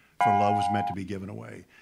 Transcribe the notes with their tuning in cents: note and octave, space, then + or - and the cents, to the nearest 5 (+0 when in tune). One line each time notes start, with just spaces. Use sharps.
F5 +35 G#5 -45 B5 +0